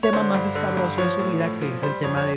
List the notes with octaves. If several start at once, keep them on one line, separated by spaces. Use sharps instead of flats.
C#5
D3 C5
G2
D3
G2
F3 C#5
A2
A2
F3
G3 C5
F2 C#5
C#5